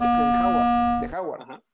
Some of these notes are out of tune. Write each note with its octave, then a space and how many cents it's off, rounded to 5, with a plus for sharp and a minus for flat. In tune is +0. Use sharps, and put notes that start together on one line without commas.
A#3 +45